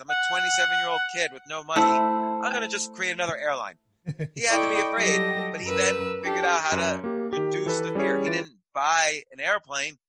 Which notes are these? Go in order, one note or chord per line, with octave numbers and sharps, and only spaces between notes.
F#5
A3 E4 C5 F#5
E4 A4 D5 D#5 G5 C#6
F#3 G3 G4 A4 D#5 A#6
F#2 A#4 B4 E6
D4 G4 A4
F#2
A#3 G4
D#3 G4
E3 A4 B4
G3 C#4 E4 G#4 C#5
E3 F4 A6 D7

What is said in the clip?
I'm a 27 year old kid with no money. I'm going to just create another airline. he had to be afraid, but he then figured out how to reduce the fear. He didn't buy an airplane.